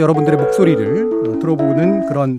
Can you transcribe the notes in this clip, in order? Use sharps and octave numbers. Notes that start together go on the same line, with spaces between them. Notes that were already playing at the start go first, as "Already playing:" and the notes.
A4 F#5
C#5
A4 B4
C#4
A4
E4
C#4
E4 E5
C#4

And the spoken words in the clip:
여러분들의 목소리를 어, 들어보는 그런